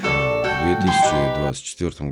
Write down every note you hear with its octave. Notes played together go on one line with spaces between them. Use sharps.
F#4 A4 D5
F#4 A4 G5
G#4 G5 C6
D#4 G4 B4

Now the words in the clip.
В 2024